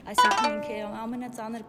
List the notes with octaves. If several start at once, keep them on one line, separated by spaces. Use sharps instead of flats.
B4
G#3
G4
A4
D4